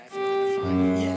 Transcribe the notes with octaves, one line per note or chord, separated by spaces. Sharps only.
G4
F#2